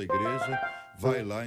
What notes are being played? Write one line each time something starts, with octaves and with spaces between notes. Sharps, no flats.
C5
E5
F5
G5
F5
C3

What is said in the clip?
à igreja, vai lá